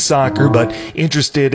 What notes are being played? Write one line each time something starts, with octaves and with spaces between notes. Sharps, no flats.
G#2
A2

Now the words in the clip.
soccer, but interested